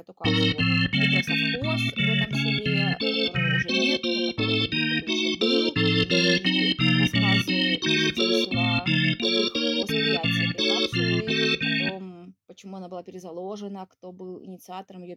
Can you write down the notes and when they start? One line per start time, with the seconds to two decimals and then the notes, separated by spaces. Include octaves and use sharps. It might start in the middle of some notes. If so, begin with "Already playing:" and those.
0.24 A2 F#3 C4 D#4 A#4
0.58 A2 F3 C4
0.93 C#3 F#3 A3 C4
1.28 D#3 A3 C#4
1.62 A#2 A3 C4
1.96 C#3 F#3 A3
2.31 C#3 A3 C#4
2.66 C#3 F3 C4
3.00 A3 C#4 A4 C5
3.34 C3 D#3 F#3
3.69 A3 C4 F#4 C5
4.04 A#3 F4 C5
4.38 A2 A3 C4 D#4 A4
4.72 D#3 A#3 D#4
5.07 A3 D#4 F#4
5.41 A#3 F4 A4 C5
5.76 A2 F3 C4 D#4 A4
6.10 F3 C4 F4 A#4 C#5
6.45 F#3 C4 D#4
6.79 C3 F3 A#3 D#4
7.13 A#2 F#3 A3 C#4
7.48 F#3 C4 D#4
7.82 D#3 A3 D#4 F#4
8.17 A#3 F4 A4 C#5
8.51 A#2 A3 C4
8.86 C#3 F3 A3 D#4
9.20 A#3 F4 A4 C#5
9.55 A#3 D#4 A#4 C#5
9.89 D#3 A3 C#4 A4
10.24 A#2 F3 A3 C#4
10.58 A3 D#4 F#4 A4 C#5
10.92 A#2 F3 C4 F4
11.27 D#3 A3 C4 F#4 A4
11.61 D#3 A3 C#4